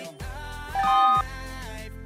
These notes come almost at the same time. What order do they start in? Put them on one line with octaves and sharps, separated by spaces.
G5 A6 D#6 C6